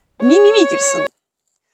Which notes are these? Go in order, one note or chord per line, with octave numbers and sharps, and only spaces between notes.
C#5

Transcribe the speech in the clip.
Мими Микельсон.